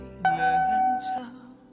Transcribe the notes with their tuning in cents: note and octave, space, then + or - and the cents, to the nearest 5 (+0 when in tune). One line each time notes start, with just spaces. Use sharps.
F#5 +35